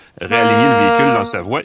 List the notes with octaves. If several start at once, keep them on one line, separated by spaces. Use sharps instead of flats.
A#3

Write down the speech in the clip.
réaligner le véhicule dans sa voie.